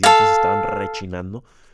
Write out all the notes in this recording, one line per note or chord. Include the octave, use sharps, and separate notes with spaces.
A4 F5